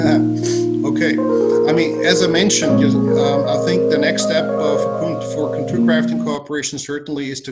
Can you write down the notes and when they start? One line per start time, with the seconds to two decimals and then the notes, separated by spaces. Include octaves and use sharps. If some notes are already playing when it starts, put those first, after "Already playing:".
Already playing: A#2 F3 A#3 D#4 F4
0.43 F4
1.18 C5
1.29 A#4
1.41 G#4
1.52 A#4
1.94 C5
2.62 D#5
2.69 A#2 F3 G#3 C4 C#5
2.95 G#4
3.08 A#4
3.19 C5
3.32 C#5
3.44 D#5
4.20 D#5
4.38 F5
4.49 C#5
4.57 D#5
4.67 C5
4.76 C#5
4.94 D#5
5.70 C#3 F3 A#3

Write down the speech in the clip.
okay. I mean, as I mentioned, um, I think the next step uh, for, for Contour Crafting Cooperation certainly is to